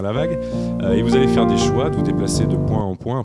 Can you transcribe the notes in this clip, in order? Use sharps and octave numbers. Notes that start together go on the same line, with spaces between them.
A#1 C5
A#2 F3
A#1 A#4
G4
A#2 F3
F4
G1 G4
G2 D3 F3
G1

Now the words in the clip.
la vague. Euh, et vous allez faire des choix, de vous déplacer de point en point, un